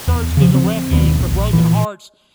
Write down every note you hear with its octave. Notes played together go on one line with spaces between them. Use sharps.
E2
C#3 F3
C4
E1 D#2 B3 D4
A#1
A#2 E3